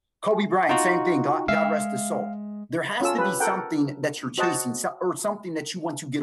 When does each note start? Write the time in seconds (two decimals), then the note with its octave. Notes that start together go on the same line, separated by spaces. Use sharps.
0.69 D#4 F4 F#4
1.48 G#3 E5 F5
3.01 C#4 F4 A4 E6
3.18 G4 B4
3.40 A4 A#4 F#5 G5
4.38 F#4 C5 D#5 F#5 A5